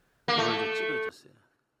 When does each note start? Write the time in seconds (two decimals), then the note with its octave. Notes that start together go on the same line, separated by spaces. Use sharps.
0.28 A#3
0.38 A3